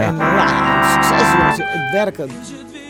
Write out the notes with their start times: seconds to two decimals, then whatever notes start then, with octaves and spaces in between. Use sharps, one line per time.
0.18 D2 D3 G3 C4 E4
0.65 A#5
1.13 A5
1.59 G5